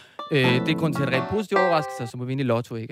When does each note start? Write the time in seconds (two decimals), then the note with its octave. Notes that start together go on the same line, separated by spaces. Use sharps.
0.19 D5
0.44 F2 A2 A4 B4
0.95 C#4
1.14 F#3 A3 D4
1.56 G4 C5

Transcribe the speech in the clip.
Øh, det er grund til, at rent positive overraskelser, som at vinde i lotto, ikke